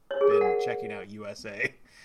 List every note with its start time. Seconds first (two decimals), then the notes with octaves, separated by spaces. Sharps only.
0.11 C#5
0.21 G#4
0.31 A#4
0.41 F#5